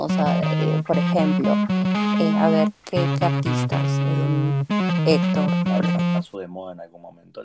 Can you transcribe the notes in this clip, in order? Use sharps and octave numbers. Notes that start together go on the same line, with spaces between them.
F#3
F3
D#3
F3
F#3
G#3
F#3
F#3
G#3
C#3
C#3
B2
C#3
G#3
F#3
F3
D#3
F3
F#3
F#3
F3
F#3
F3
F3